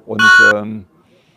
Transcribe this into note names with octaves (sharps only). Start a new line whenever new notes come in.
C#6 F6 F#6 F#7